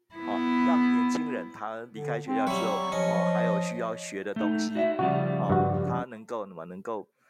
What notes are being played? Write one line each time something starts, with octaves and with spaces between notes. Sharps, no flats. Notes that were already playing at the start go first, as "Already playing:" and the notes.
B3 E4
D3
C4
F#3 G3 E4 C#6
F3 C#4 D#5
A3 D#4
F#4 D#5 E5
C#3 F3 G3 F#4
G2 F#4